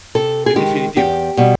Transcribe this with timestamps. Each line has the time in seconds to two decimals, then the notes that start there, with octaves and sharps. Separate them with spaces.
0.15 C3 A4
0.46 G#4
0.56 D#3 G#3 G4
0.96 E2 G4
1.37 B2 G3